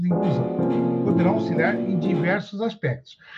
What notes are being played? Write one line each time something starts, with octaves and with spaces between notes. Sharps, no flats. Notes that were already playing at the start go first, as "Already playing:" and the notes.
F3 G#3 B3 D4 F#4
C3 F3 A#3 C#4
A2 F3 A3 C#4 E4
A#2 F#3 B3 D4
D#3 G#3 C#4 F4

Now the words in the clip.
de inclusão. Poderão auxiliar em diversos aspectos.